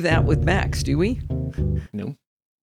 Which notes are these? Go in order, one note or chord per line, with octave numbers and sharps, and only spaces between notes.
F1 D2 A#2 C#3
D#2 C3
D2 G2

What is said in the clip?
that with Macs, do we? No.